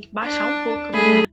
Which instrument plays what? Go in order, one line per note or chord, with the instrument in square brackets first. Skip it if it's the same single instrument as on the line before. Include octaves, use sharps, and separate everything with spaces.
[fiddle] D4
[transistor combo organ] A3 B5 [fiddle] G#4